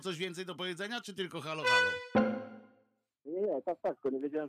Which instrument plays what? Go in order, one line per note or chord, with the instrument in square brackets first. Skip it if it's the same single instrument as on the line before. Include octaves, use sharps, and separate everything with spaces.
[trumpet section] B4
[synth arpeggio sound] A2 B3 C4 C5 F5 F6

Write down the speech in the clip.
coś więcej do powiedzenia, czy tylko halo, halo? Nie, nie, tak, tak, tylko nie wiedziałem,